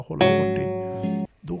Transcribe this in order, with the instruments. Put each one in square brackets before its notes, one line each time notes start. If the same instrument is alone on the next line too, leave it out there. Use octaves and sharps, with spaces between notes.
[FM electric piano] G#2 F3 G#3 C#4 [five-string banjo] F#3
[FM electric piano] F3 G#3 C#4